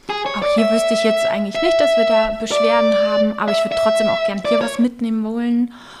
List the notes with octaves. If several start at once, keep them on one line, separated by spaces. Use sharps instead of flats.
G#4
C#5
D5
E5
E5
D5
E5
E5
D5
C#5